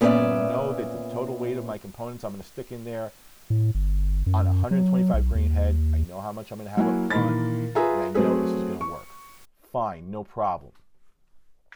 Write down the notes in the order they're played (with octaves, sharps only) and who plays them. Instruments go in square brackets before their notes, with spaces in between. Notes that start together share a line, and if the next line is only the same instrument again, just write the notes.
[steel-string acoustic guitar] A#2 B3 C#4 G#4 D5 E5
[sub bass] A2
G1
F#2
F#3
B1
D#2
[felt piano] F#3 A#3 E4 F#5 G#5
A#2 D#3 E3 A#4 B5 A6
F4 G#4 B4 E5 G#5 A#5
F#3 A3 C4 F#4 G#4 B4
C#6